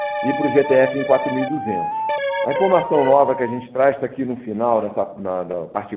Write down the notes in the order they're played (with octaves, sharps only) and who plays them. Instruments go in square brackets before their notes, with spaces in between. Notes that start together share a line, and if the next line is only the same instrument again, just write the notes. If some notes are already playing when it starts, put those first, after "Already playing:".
Already playing: [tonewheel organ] D5 [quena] G#5
[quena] A5
G#5
A5
G5
G#5
A5
[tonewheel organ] D5
C#5
[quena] A#5
A5
[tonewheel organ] C#5
[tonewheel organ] C5 [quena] A#5
[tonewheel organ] B4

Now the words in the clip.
e para o GTF em 4.200. A informação nova que a gente traz está aqui no final, nessa, na, na, parte